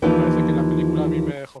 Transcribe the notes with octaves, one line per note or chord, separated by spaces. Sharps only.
D#2 E3 F3 A#3 D#4 F4